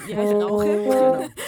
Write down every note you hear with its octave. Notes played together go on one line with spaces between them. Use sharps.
G#3
G#3
C4